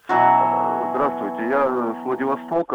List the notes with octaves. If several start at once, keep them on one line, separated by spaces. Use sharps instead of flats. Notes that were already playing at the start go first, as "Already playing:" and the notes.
B2 E3 F#3 F#4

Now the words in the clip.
Э, здравствуйте. Я с Владивостока.